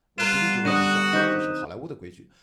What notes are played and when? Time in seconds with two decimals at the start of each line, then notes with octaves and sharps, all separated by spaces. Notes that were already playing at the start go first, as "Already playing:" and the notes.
0.18 G3 B3 F4 A#5 F#6 E7
0.65 D3 F#4 D#6 F#6 D#7
1.13 D#3 C4 G4